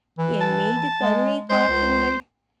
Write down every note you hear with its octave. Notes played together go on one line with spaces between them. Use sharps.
E3
A5
G#3
G#3 C5
C#2